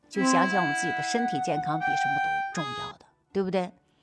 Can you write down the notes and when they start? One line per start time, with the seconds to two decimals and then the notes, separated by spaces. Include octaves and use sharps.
0.16 C4 E4
0.50 F#5
1.81 G5
2.55 G#4